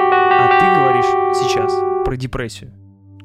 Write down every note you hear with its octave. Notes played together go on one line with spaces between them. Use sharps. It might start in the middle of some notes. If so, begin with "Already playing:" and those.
Already playing: F#4 G4
F#4
G4
G4